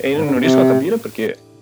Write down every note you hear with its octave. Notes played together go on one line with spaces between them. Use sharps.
G#2
D3
G2
C3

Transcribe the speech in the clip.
e non riesco a capire perché.